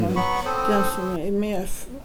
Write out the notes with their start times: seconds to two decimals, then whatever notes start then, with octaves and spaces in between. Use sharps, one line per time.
0.16 F#3 B3 B5 C#6
0.45 C4 A4 C5 D#6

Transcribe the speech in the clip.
man, den som är mer,